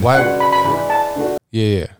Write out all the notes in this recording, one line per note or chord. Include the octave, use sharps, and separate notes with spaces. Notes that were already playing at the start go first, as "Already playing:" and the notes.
C#3 G#3 D4 F#4 B4 F#5
B5
B5
E3 G#3 D4 B5
A5
D3 A3 D4 F#4